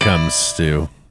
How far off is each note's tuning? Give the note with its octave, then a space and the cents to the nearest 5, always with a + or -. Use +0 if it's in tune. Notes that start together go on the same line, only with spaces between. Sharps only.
E4 +0 D5 +20